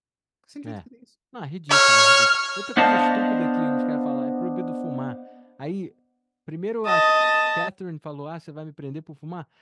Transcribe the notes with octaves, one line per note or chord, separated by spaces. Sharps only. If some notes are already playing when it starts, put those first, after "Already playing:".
C#5 F6
B3 D4 C5 D#5 F5 A5
D#5 A5